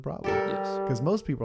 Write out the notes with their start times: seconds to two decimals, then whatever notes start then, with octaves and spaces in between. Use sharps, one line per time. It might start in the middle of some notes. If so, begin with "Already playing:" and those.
0.24 G3 G4 A4 A#4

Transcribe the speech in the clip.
problem Yes. because most people